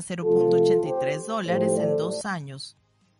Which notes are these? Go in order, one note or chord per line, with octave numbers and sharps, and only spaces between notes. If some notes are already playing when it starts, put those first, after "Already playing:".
C3 F3 A3 F4 A4
G4 C5
A2 F3 A3 G4 C5
A4 D5